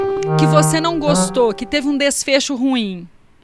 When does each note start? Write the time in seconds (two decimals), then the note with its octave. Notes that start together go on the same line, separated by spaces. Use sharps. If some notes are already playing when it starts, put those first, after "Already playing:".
Already playing: G4
0.21 D#3
1.07 E3
1.15 F#3